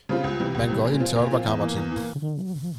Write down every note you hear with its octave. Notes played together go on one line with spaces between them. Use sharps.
C#3 G3 C4 F4
C#2
C3 E3 G3
C#2
C3 E3 G3
A#2
F3 C4 F4
A#2
F3 C4 F4
E2
E3 A#3
E2
E3 A#3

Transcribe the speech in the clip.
man går ind til Aalborg-kampen og tænker, puh,